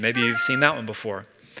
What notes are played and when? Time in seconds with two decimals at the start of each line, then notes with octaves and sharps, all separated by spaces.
0.15 G4
0.21 A#4
0.28 C#4
0.34 F5